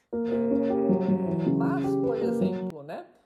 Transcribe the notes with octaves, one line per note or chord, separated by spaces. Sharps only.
A#3
A#3
C#4
G4
F#3
F#3
E3
C#3
C#4
G4
B4
A#3
F#3